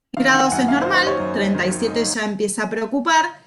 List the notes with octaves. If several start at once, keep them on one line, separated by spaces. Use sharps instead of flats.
D#3 F5
D#3 F#5
G#5
F#2 F#5
A#3 F5
C5
D#4
C5
D#4 C#5
F#2
D#4
D#3
D#3
D#4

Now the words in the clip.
grados es normal, 37 ya empieza a preocupar,